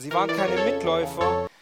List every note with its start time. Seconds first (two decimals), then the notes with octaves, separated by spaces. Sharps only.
0.11 E3 A#4
0.29 E3 D5
0.38 C#5
0.48 F2 A#4
0.56 A4 C#5
0.66 C#3
0.84 E2
1.03 C#3
1.21 F2 A4 C#5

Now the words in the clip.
Sie waren keine Mitläufer,